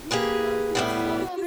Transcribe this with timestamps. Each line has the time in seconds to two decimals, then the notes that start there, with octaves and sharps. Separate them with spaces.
0.11 A#3 G4 G#4 B4
0.75 A2 G3 B3